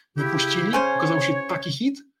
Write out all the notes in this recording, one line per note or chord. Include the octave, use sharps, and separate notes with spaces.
C#3 E4 G4
C#3 C#4 C5 C#5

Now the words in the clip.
Wypuścili, okazał się taki hit,